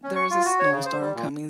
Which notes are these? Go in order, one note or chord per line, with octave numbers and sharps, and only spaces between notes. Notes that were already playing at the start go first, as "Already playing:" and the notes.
C#4
C#6
F4
F#4
C#5
C#3
C5
G3
A#2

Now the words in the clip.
there's a snowstorm coming